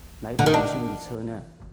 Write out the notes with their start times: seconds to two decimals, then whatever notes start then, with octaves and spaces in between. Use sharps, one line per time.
0.39 D3
0.46 D#3
0.54 D4